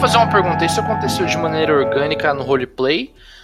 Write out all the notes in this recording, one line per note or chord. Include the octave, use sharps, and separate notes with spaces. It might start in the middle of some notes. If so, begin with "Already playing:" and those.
Already playing: F#2 D#3 A3 C4 F#5 A5
E5 G#5
F#5 A5
E5 G#5
E5 G#5
F#5 A5
A2 G#3 C4 D#4 E5 G#5
D#5 F#5
E5 G#5
C#5 E5
A4 C#5